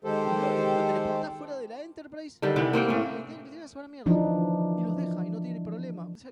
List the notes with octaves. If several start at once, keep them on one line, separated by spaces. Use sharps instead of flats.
D#3 G#3 G4 A4 C5
D3 D#3 G3
C3 E3 B3
A#3 C4 F#5 G5
A2 C#4
E3 F3 D4 D#4